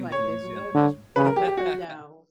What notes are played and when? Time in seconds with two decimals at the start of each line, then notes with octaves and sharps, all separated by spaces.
0.12 C#5
0.74 D3
1.16 C#3 B4
1.26 A#4
1.36 G4
1.47 G4
1.57 F#4